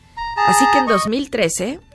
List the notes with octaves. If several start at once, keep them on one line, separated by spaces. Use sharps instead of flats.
A#5
G#4 A5 A#5
D#5 C#6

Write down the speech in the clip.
Así que en 2013,